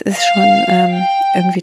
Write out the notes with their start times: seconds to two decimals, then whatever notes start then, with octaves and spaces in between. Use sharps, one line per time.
0.15 F5
0.94 G5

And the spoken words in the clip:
ist schon ähm, irgendwie